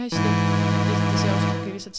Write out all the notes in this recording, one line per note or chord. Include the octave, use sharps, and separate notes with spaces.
G#2 E3